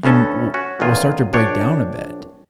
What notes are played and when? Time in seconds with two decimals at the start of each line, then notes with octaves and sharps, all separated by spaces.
0.03 D2 B3 C#4 A4
0.54 C#4 F#4
0.80 A1 E2 D#3 F4 G#5
1.33 A#1 D4 C#5 G5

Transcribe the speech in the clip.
and we'll, we'll start to break down a bit.